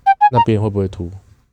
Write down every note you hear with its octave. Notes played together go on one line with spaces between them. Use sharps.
G5
G#5
A#5